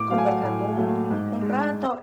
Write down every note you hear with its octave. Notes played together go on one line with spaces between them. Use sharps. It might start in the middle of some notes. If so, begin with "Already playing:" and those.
Already playing: A2 D6
F#3 A3 F5
G#5
F#5
A2
F#3 A3
G#2
G#3